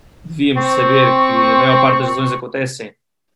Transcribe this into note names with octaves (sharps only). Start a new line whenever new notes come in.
C4 C#6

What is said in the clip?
devíamos saber, que a maior parte das lesões acontecem,